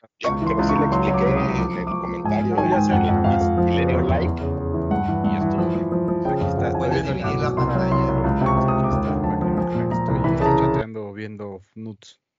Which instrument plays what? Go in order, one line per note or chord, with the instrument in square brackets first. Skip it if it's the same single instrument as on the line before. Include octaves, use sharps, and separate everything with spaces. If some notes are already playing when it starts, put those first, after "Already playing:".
[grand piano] C#2 C#6
E3 C6
C#2
C#6
C#2
F#3 C6
F#3
D6
C2
D#6
F#3
F3 D6
F3
D6
F3 C#6
F3
G#2 G#5
G#2
D#3 G#5
G5
G#2 G#5
F2 F#5
F2
F2 F5
F2
F3
C#3
E2
E2
E3
C#3
C#3
E3
G2 F#5
E3
G2 F#5
E3
F3
F3
F3
F3
C#3 G5
F2 F5
F2 F#5
E3 G#5
C2 G#5
F#3
B2 D6
B2
C2 C6
F#3
C2 C6
C2
C#2
C3
C#6
C3
D#6
C#2
D6
D#2 D#6
D3
F3 A5
F3
F3 G#5
A#2
F3 A#5
C2
E3 B5
C#3 A5
A#5